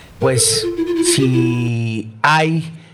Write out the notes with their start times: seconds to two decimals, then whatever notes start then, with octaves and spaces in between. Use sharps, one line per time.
0.21 A#4
0.34 A4
0.49 A4
0.63 F4
0.77 E4
0.86 F4
0.96 E4
1.05 F4
1.19 G4
1.33 E4